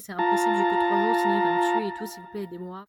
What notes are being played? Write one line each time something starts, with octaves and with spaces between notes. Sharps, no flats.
F4 A5 A#5